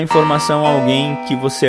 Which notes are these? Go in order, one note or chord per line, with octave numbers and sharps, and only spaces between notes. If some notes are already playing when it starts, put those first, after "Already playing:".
E2 A#5 D6
B3 D5 E5 D#7
G5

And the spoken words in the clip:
informação a alguém que você